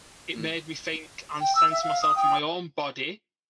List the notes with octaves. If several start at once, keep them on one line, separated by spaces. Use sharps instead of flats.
G5
E6
E5
F5
D#6
G5